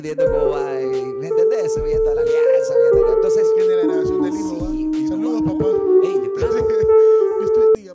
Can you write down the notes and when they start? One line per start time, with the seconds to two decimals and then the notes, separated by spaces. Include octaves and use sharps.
0.18 C5
0.26 A#4
0.36 A4
0.45 G4
1.30 A4
2.17 A#4
2.46 C5
2.74 A#4
2.91 G4
3.03 A4
3.83 D#4
3.89 F#4
4.19 D4
4.31 D#4
5.60 A4
5.73 G4
5.86 F#4
5.99 G4
6.42 A#4
6.45 A4
6.88 A4
7.21 G4
7.31 A4